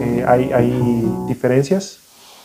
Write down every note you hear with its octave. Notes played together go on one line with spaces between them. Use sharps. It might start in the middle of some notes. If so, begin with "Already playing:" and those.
Already playing: D2 C#3 C#4
F#3
C#4
B1
B2
F#3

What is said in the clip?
hay, hay, diferencias.